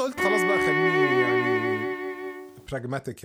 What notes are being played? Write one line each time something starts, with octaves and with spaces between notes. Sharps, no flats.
D4 F#4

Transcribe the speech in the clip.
قلت خلاص بقى خليني يعني pragmatic